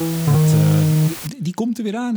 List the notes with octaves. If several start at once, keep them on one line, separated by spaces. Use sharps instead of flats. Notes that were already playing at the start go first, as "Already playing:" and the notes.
Already playing: E3
D3
D#3